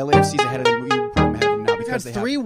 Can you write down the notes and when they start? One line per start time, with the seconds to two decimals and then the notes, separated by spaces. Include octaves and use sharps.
0.13 G2 D#3 G3 G4
0.39 G#4
0.65 A#4
0.91 G#4
1.16 D#2 D#3 G3 G#4
1.42 G#4
1.68 A#4